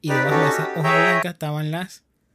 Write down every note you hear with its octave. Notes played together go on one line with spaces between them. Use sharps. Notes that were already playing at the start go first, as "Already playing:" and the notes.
D#4 G4 B4 D5
C#4 D#4 F#4 G4 A4
G4
G#4 C#5 E5 G5 A#5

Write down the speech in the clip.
Y debajo de esas hojas blancas estaban las